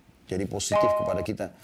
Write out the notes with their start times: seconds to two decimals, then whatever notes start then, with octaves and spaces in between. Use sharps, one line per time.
0.72 D#5 G#5 C6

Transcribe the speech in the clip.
jadi positif kepada kita.